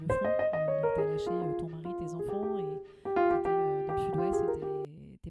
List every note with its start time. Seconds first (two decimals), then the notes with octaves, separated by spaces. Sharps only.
0.10 C5
0.25 D#5
0.39 D#5
0.53 D#5
0.68 C#5
0.83 A#4
0.98 G#4
1.26 F4
1.42 F4
1.85 F4
2.19 G#4
2.28 G4
2.43 G4
3.05 G4
3.16 F4
3.31 G4
3.45 G4
3.89 G4
4.13 G4
4.18 F4
4.33 G#4
4.48 A#4
4.62 G4